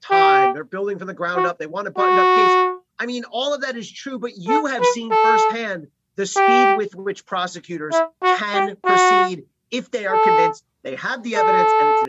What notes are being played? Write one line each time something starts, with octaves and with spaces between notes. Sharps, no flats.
G4
F#4
F#4
A4
B4
A4
G4
E4
F#4
G4
F#4
A4
A4